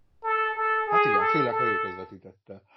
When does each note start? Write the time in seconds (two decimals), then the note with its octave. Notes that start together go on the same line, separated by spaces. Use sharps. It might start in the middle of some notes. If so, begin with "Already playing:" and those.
0.24 A4
0.55 A4
0.87 G#4
1.19 A4
1.51 A4